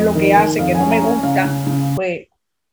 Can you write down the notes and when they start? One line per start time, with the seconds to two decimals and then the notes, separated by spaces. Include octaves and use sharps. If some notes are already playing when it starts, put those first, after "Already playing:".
Already playing: F2 D#5
0.15 D#3
0.37 D#3
0.58 F2 F5
0.75 G#5
0.80 C#4
0.91 A#5
1.02 C#4
1.07 G#5
1.23 C#3 F5
1.45 C#3
1.67 C#3